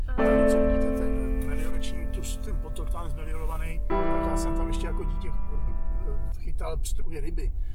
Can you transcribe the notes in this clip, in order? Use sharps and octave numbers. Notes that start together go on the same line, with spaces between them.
A3 C4 A4 D5
E3 G3 E4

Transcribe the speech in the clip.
Ano. Tady, co vidíte, ten meliorační, tu, ten ten potok tam zmilionovaný, tak já jsem tam ještě jako dítě chytal pstruhy ryby.